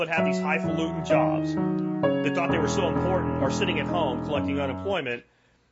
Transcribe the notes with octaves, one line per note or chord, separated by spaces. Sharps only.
F#3 E5
E2
D#3 D#5
F#3
C#3 C#5
E1
E1
E1
D#4
F#2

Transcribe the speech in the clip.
that have these highfalutin jobs that thought they were so important are sitting at home collecting unemployment.